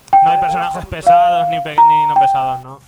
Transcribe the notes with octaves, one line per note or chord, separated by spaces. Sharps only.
G5
F5
A#5
G5